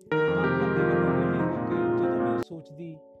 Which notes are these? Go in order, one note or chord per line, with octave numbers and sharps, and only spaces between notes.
D#3 A#4
F2
C3 G4
G#3
D#3 F4
F2
C3
G#3
C4 D#4
A#2
G#3 F4
A#2
C4
A#2